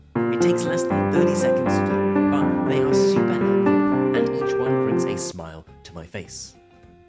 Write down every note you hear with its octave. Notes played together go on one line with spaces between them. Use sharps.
A#2
F3
C4
G2
F3
C4
G2
G3
D4
F2
C3
G3
A#2
G3
D4
C3
A#3
G4
C3
F3